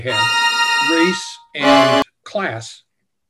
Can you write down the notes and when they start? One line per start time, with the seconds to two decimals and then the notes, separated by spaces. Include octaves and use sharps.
0.11 A#5 D#6 F6 A#6
1.63 C#4 G#4 D5 E5 C6 F#6